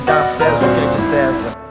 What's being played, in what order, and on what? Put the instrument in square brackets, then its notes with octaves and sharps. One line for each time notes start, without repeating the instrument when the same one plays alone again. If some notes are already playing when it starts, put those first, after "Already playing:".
[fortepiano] F#4 D5 D#5 [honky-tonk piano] F#5
[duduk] A#2 [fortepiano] A#4 B4 [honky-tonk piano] D#5 A#5 F6
[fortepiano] G2 [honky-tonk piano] C4 F#4 C5
[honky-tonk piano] G#1 [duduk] E4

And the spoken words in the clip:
dá a César o que é de César